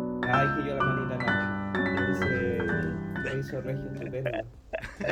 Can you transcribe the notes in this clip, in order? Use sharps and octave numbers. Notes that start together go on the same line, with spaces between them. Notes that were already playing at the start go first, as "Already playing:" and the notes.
Already playing: B2 F#3 B3 D4
A6
C#2 E6 G6
B2 F#3 D6 F#6
B6
G2 F#6 A6
F#3 C#4 A6
B6
F#6 A6
G2 G6 B6
G6
E3 G3 D4 F#6 A6
C#2 F#6 A6
C#3 G3 D4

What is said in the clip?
Ay, que yo a la manila la amo. Entonces, lo hizo Regio estupendo.